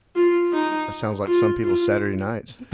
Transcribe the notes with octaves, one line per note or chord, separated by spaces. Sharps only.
F4
D#4
F4
F4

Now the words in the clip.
that sounds like some people's Saturday nights.